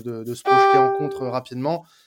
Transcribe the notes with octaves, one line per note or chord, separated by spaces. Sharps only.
G4